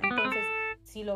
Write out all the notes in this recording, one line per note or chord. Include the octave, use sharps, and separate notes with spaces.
G4
B3
B4
C4
A4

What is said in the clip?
entonces si lo